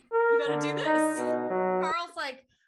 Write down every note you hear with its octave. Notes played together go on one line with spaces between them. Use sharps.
A#4
D3
D#4
B2
F#3